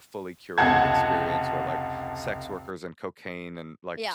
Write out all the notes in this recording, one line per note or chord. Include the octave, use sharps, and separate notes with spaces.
F1 C#2 F#5 A5 G#6